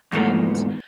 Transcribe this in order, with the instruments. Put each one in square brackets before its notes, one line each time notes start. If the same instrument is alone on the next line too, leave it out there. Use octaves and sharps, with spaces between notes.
[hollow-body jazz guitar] E2 G#2 A3 A#3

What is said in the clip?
and